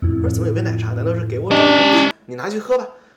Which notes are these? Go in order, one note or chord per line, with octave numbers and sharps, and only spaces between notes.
F2 A2
C#4 D4 G4 D5 D#5